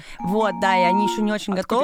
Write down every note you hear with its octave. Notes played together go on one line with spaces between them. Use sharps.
A#3 G#5
A#3
A#3 A#5
F4
F4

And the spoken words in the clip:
Вот, да, и они еще не очень Откуда